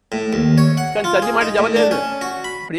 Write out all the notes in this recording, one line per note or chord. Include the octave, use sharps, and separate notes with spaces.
A2
D#2
C#5
F#5
F4
G#4
D#4
A2
D4
C#4
F#4
B5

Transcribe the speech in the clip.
కానీ తల్లి మాట జవలేదు ఇప్పుడు